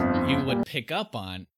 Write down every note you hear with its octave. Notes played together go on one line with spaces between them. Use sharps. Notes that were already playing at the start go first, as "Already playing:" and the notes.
Already playing: G1 F2 F3 C4
A#2 G3